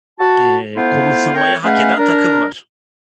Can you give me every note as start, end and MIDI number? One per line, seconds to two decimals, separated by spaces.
0.19 0.57 66
0.19 0.57 81
0.77 1.34 57
0.77 1.34 59
0.77 1.34 64
0.77 1.34 65
0.77 1.34 72
1.35 1.53 57
1.35 1.53 60
1.35 1.53 70
1.35 1.53 73
1.35 1.53 79
1.64 1.94 56
1.64 1.94 57
1.64 1.94 61
1.64 1.94 71
1.64 1.94 77
1.64 1.94 78
1.97 2.46 62
1.97 2.46 70